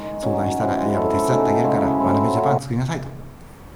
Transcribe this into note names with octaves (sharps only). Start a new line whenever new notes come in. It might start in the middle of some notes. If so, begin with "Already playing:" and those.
Already playing: D#3 G#3
D#3 F#3 C#4
E3 G#3 C4 F#4
G#3 C#4 E4 A4
F#3 A3 D#4 G#4
C#3 G#3 C#4 E4
F#3 A3 C4 E4
F#3 A3 C#4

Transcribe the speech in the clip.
相談したら「いや手伝ってあげるから学べジャパン作りなさい」と。